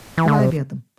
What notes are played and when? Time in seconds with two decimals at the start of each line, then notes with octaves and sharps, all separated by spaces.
0.18 E3
0.28 D3
0.39 C3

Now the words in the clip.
Kolay bir adım.